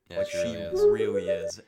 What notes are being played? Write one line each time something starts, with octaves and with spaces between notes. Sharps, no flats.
D5
D5
F#4
G#4
A4
B4
D5